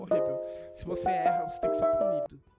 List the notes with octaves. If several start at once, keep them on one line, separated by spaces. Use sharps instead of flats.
F4 G#4 C5 D#5
F4 A4 C5
F#5
F5
D#4 G4 A#4 E5
E5
D5